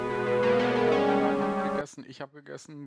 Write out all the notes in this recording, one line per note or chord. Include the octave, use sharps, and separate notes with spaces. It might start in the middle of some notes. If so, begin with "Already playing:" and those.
Already playing: B2 G#3 B3
B2
B2
B2 A#3
G#3 B3
G#3 B3
G3 C#4
G3
G3
G3
G3